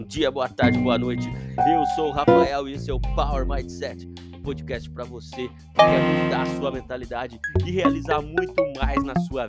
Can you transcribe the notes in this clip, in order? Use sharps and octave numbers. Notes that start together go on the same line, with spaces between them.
B1 C7
F#5 G5
F#2 F4 B4
G1
D#3 F3 C4 D#5 G#5 D6
G#6
F#2
C#4
A4
F#4
C#5
A1
C#4
F3